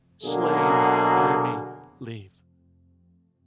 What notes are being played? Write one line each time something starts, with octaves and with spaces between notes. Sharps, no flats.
B2 D3 F#3 A#3 G#4